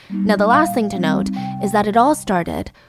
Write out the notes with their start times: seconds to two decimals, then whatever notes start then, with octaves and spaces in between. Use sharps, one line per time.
0.10 G3 A#3 D#4
0.52 A#2 F5
0.94 G3 C4 D#4
1.36 C3 G5